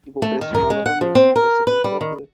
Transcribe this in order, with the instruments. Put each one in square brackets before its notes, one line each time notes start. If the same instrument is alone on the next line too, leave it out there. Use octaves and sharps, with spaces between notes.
[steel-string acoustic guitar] A3
D#3
A#4
G#3
F#5
F3
C4
A#4
B4
G3
D#3